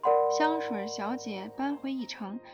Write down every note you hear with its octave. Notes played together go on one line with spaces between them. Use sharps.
A#4 D5 F#5 B5 C6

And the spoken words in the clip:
香水小姐扳回一城，